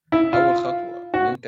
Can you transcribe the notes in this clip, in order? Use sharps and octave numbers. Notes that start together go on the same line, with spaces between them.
E4
F4
F#4